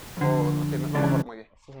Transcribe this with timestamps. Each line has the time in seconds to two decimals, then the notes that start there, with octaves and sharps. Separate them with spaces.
0.17 F2 D3
0.95 C#2 C#3 E3 D4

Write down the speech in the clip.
O no sé, no me acuerdo muy bien.